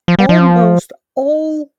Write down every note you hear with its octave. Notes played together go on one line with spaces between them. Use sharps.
F3
G3
F3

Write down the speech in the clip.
almost all